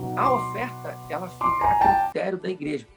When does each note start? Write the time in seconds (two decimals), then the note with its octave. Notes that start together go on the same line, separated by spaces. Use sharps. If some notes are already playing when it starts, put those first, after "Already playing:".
Already playing: B2 F#3 B3 D#4
0.21 C6 D6
1.41 C6 D6
1.61 G#5 A#5
1.81 G5 A5